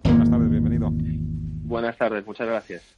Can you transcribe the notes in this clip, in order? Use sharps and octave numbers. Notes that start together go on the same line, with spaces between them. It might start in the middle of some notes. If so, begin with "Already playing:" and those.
G#1 E2 B2 A#3